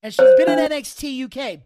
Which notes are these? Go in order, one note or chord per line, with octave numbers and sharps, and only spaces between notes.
C5
D4